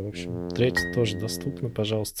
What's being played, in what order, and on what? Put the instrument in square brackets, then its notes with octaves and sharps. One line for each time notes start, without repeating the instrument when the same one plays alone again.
[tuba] F2
[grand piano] A#6